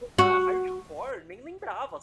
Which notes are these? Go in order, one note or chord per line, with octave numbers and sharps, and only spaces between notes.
F#4